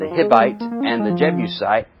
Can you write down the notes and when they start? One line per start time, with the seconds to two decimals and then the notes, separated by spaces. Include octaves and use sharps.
0.01 D#3
0.11 F3
0.21 G#3
0.31 A#3
0.40 G#3
0.61 A#3
0.71 A#3
0.81 C#4
0.90 A#3
1.00 G#3
1.10 F3
1.20 F3